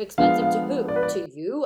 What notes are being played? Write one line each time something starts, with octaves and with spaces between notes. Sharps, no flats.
F3 G#3 B3 D4 F5
F5
D5
B4
D5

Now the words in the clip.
Expensive to who? To you?